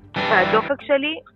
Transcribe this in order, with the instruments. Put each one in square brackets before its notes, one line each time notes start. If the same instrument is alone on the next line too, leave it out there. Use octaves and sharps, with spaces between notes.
[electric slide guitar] E3 G3 D4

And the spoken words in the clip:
והדופק שלי